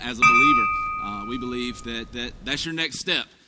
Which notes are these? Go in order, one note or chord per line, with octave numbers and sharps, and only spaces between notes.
D#6 D7 E7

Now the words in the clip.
as a believer, uh, we believe that, that that's your next step,